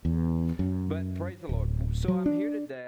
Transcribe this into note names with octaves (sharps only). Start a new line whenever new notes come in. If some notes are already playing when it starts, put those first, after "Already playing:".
E2
F#2
D1
F#3
D4